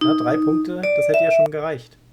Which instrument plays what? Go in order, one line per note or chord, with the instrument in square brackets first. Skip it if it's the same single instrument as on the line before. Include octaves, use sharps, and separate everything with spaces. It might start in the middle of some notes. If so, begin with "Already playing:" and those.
[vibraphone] D#4
D5
E5